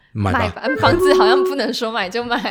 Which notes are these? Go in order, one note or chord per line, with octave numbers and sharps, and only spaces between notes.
C5
A4
C5
F4
F#4